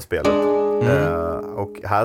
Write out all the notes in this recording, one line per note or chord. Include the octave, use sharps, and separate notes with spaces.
G#3 D4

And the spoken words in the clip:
spelet. Mm. Uh, och här